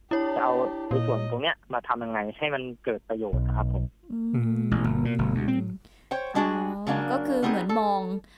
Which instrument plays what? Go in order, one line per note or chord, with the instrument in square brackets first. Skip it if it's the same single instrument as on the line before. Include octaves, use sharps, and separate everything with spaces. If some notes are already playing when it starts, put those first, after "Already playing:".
[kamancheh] D4 G4 [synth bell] E4 C#5
[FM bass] A#2 [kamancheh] D#5
[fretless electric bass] B1
[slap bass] A1
G1
A#2
G1
D2
C4
[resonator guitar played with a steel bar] C5 C#5 G5
G#3 D4 F#4 G#4
C#3 F#3 A#3 D4
G3 B3 C4 D#4 F4 G#4
A4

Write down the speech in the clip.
จะเอาในส่วนตรงเนี้ยมาทำยังไงให้มันเกิดประโยชน์นะครับ ผม อืมอ๋อก็คือเหมือนมอง